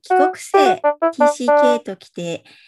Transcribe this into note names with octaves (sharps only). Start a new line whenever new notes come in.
F#4
G4
F#4
D4
E4
D4
D4